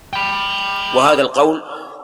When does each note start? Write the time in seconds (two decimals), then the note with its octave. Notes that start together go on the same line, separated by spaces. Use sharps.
0.13 G5 B5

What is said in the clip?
وهذا القول